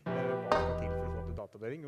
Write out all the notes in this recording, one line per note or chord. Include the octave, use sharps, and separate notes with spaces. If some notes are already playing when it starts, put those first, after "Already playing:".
A#1 G4 B4
D#1 E2 D#4